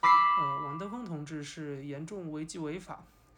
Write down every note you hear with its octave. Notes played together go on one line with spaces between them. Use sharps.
B5 D6 E6 B6 C7